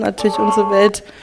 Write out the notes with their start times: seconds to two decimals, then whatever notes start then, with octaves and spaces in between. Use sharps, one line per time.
0.18 A4 D5 G#5
0.33 A3 G#4 C#5
0.47 F5 C#6
0.69 C#6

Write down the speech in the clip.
Natürlich unsere Welt